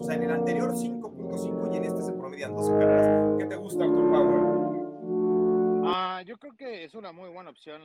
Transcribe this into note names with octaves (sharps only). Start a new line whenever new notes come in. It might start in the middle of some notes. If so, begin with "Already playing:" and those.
Already playing: F2 D3 F#3 A#3 D4
F2 C3 D#3 F#3 A3
G#2 D#3 G#3
D#3 F#3 A3 D4 F4
F3 A3 D4 F#4